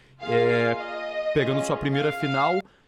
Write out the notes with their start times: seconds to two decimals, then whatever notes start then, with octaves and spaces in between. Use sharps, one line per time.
0.20 A#3 F4 G#4 F5
0.49 F5
0.77 D#5
1.35 C#4 F4 G#4
1.92 F5
2.21 F5